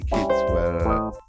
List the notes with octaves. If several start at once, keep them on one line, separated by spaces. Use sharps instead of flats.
G3 C#4 E4
C5
A2 D#5